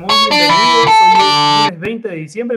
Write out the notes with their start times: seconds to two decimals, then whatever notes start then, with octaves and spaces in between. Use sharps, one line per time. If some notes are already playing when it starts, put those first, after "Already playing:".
0.10 C#5
0.31 D4
0.49 E3
0.87 A4
1.15 A4 D5